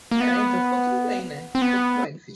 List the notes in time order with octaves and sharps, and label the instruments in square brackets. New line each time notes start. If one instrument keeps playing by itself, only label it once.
[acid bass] A#3
B3
C4
B3